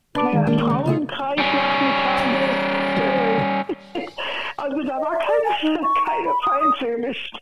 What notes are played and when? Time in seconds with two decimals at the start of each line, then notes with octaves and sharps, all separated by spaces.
0.15 D4 B4 A5 D6
0.33 D#3 G#3
0.47 A#3 D4 G4
0.58 A#3
0.70 C#3
0.86 C#3 A3 F4 G4 G#4
1.38 G3 C#4
4.97 D#5
5.11 E5
5.26 D5
5.45 G#5
5.62 D#4
5.83 C#6
6.06 A#5
6.25 B5
6.42 D#6
6.60 D#6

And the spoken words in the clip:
naja, Frauenkreisnachmittage. äh, also da war keine, keine Feindselig.